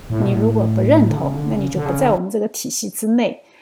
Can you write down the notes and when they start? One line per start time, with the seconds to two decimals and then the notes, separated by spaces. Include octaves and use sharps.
0.10 A2
0.21 B2
0.31 A2
1.10 D3
1.17 C#3
1.36 D3
1.53 C#3
1.76 D3
1.86 C#3
1.99 D3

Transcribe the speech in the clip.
你如果不认同，那你就不在我们这个体系之内。